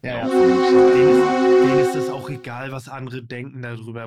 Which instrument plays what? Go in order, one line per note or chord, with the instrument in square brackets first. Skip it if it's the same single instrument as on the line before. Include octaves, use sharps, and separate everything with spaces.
[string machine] C4 F#4